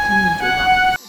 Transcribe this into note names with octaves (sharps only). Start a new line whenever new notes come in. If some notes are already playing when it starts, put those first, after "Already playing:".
Already playing: G#5
F#5